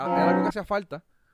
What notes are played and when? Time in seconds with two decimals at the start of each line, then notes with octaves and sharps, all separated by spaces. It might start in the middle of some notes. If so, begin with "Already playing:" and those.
0.01 F#3
0.05 F3
0.09 C#4
0.13 B2
0.17 D#4